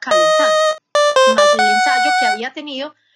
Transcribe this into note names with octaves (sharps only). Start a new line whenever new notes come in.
D#5
D5
C5
D5
F#5